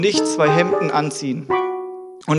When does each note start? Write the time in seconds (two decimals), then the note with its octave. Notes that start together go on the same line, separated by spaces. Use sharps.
0.14 D#4 A4
0.45 G#4 G5 C6 D#6
0.70 G4 G#4 D5
1.49 F4 F#4 B5 C#6 D6